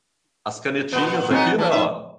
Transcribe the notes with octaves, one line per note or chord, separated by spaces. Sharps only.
A#2 B3
F#3 B3 C4 D#4 C5 G#5
E3 A#3 D4 A5
D#4 E4 E5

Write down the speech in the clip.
as canetinhas aqui, né? Ó,